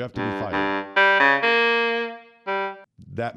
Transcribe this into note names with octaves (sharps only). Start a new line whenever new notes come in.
G2
G2
G3
C#3
A#3
G3